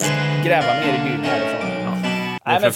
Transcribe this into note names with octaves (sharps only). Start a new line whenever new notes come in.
D3 E3 G#3 G#4 B4 C5
F4 A#4 D5
D3 A#3 D4
D#3 A3 C#4 A#4
B1 D6
B2 A5 B5 D6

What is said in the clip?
gräva mig ner i dyn härifrån. Ja. Nej, men frukost.